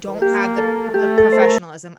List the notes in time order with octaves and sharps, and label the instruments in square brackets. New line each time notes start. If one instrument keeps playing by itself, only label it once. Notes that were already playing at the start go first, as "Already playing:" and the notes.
[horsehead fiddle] A#3 [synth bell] G4
[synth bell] A4
[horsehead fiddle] A3 [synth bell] G4
[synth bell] A4
C5
A#4